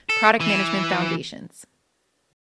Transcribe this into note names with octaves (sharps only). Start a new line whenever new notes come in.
A4
E3